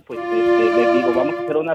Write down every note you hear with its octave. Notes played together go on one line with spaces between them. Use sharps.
F4 D5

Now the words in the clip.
pues este les digo, vamos a hacer una